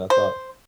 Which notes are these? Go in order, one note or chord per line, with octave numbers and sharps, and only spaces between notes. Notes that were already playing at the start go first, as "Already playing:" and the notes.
C5